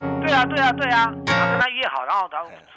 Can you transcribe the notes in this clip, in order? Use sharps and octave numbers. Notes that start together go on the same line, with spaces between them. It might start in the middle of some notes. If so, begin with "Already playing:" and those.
Already playing: F2 C#3 F#3 A#4 C#5
A#2 F3 A#4 C#5